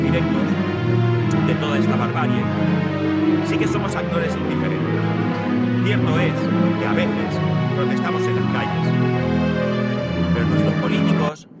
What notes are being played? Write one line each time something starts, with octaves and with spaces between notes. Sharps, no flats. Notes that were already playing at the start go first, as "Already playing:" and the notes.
Already playing: E2 C3 D#3 G#3 E4
G2 D#3 F#3 F4
A#2 F#3
G2 D#3 G#3 E4
A2 E3 G#3 F4
B2 G#3
G2 D3 F3 G#3 D#4
G2 D3 G3
G#2 D#3 F#3 E4
E2 C3 F3 G#3
F2 D3 G3 C4
F#2 D#3 F#3 B3
A2 E3 G#3 A#3
G#2 F3 G#3 B3
A#2 F#3
F#2 D#3 G3 C4
A2 F3 G#3 E4
F2 D3 F3 G#3
G#2 D#3 F#3 F#4
B2 G#3
A#2 F#3 F#4
F#2 C#3 E3 G#3
B2 G#3
E2 B2 G#3 C5
B2 G#3 D5
E2 C#3 F3
G2 D#3 G#3
F#2 C#3 E3 G#3